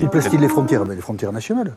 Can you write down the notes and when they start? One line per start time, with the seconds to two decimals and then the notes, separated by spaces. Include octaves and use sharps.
0.02 G3
0.12 C#4
0.22 D4
0.32 D#4
0.64 E4